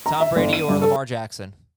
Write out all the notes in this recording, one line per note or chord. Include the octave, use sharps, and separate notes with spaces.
A#5
E5
G1
D#7
G2
A4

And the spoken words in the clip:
Tom Brady or Lamar Jackson?